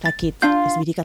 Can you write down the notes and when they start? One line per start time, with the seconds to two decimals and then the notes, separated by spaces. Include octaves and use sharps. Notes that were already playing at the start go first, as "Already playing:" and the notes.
0.06 A6
0.42 D4 F4 F5 G6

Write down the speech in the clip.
dakit, ez birika